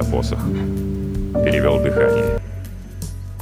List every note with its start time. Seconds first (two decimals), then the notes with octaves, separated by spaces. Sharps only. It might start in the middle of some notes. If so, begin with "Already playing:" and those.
Already playing: A2 F3 A#3
0.42 G2 D3 G3
1.35 A2 G3 A#3 D5
1.65 D5
1.96 A#4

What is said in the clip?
о посох. Перевел дыхание.